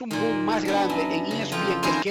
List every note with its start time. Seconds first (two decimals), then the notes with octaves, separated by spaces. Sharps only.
0.11 A#2 D#3
0.65 B3 D4
0.90 F#2
1.31 C#3
1.52 F2 F4 G5
1.83 D#3 C#4 E4 A#4 C5